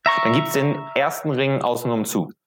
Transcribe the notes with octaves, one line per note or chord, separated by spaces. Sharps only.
E5 A#5 C#6